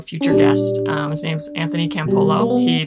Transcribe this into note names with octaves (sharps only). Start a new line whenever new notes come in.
C#4
A#2 G3 D4
B2 G3
A#3
B3